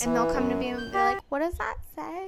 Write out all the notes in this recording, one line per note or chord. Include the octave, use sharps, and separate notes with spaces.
E3
F#2
G6
G4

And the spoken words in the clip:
And they'll come to me and be like, What does that say?